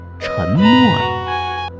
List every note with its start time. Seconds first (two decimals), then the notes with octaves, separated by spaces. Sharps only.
0.22 B4 C#5 D#5 E6
0.58 G#2 B2 B4 A#5 B5
0.98 F#4
1.28 G#5 G#6